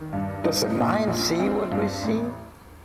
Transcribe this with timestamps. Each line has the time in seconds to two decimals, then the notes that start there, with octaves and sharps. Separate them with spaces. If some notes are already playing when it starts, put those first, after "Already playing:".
Already playing: D#3
0.13 G2
0.44 D#4
0.76 A#2
1.07 A#1
1.40 C4
1.71 G2
2.03 A1